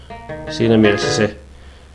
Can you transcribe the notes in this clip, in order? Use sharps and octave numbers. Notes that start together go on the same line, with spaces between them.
A#3
D#3
D#3
D4
F3 F4 G#4
D3 G#4 B4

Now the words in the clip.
siinä mielessä se